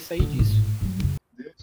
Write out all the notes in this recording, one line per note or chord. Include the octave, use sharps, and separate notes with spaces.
D3
G#1 A2
G2 F#3
F#2 C#3